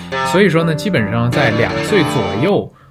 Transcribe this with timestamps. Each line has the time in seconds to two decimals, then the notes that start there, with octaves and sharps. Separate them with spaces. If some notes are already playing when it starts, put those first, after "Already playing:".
Already playing: F2
0.12 C3
0.24 F2
0.60 D4
0.97 F2
1.32 A2 D3
1.50 A#2
1.69 A2 D3
1.88 G2
2.05 A3